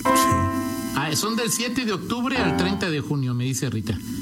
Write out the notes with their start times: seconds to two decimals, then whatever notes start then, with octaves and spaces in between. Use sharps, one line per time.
0.05 C4 E4 C5 B5 C6
2.35 F2 G3